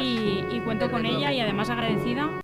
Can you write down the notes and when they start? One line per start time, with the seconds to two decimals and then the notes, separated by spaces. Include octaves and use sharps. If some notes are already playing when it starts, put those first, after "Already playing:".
Already playing: F#1 F#4
0.25 F#2 D3 F3 G#3
0.66 F#1
1.06 F#2 D3 F3 G#3
1.41 G#4
1.47 F#1 F#4
1.88 F#2 D3 F3 G#3